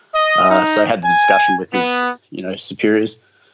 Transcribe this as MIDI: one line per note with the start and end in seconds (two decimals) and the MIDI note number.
0.15 0.50 75
0.50 0.86 63
1.04 1.54 80
1.74 2.09 59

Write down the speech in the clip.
Uh, so I had the discussion with his, you know, superiors,